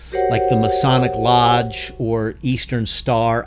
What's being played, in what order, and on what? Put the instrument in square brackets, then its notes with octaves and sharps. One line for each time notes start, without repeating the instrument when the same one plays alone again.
[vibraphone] F#4 G4 A#4 C5 C#5 F#5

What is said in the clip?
like the Masonic Lodge or Eastern Star.